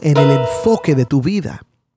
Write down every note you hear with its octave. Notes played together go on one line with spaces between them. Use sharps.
A#4 B4 E5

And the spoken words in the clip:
en el enfoque de tu vida.